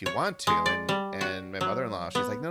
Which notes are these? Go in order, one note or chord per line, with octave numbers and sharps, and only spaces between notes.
C#5
G#3
D5
G3
F#4
F#3
B3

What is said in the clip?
you want to. And and my mother in law, she's like, no,